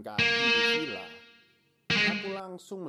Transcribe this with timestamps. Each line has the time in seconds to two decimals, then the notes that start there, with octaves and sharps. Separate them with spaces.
0.19 A#3
1.91 A#3
1.97 G#3